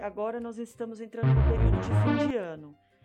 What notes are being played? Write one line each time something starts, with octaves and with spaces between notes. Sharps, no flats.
C3
C#2
A1
F#2
G#2
D4